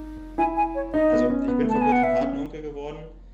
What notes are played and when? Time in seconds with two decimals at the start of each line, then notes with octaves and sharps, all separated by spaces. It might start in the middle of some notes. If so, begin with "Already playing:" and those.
Already playing: D#4
0.38 E4 G#5
0.57 G#5
0.75 C#5
0.94 D#4 D#5
1.12 B3
1.30 C#4
1.48 B3
1.62 A3
1.70 A5
1.75 B3
1.81 G#5
1.89 B3 F#5
2.03 B3 E5
2.21 C#4